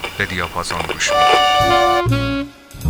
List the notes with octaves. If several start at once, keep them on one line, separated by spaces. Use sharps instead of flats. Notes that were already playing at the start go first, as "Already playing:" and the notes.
D5 F#5